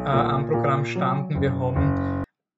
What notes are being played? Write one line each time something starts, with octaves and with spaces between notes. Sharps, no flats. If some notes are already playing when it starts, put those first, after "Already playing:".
Already playing: B1
A#2
A#2
F#3
F#1
F#1